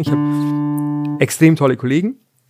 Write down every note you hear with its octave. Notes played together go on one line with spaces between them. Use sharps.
D3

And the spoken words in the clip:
Ich habe extrem tolle Kollegen.